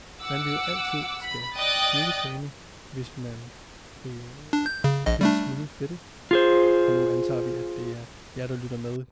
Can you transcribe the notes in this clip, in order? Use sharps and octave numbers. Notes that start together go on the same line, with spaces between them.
F#5 D6 E6
B5
D5 D#5 G5 D#6 F#6 A6
D4
G6
C#3
A#1 D#5
G3 A3 D4
F4 G#4 C5